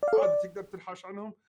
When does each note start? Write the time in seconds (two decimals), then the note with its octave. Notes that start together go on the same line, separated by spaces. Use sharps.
0.03 D5
0.08 F5
0.13 A4
0.18 C#5
0.23 D5